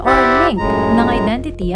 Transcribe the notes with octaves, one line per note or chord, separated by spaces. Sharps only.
E4 G4 C5 D5 E5 F#5
F#2 A2 G#3 A#5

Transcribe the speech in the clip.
or link ng identity